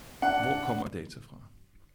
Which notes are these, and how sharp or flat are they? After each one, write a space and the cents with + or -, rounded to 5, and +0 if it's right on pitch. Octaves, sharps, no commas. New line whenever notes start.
D4 -10 F#5 +0